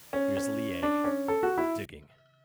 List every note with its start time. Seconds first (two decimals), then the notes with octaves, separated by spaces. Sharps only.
0.13 C#4
0.37 C#4
0.83 D4
1.04 C#4
1.28 A4
1.43 F#4
1.58 E4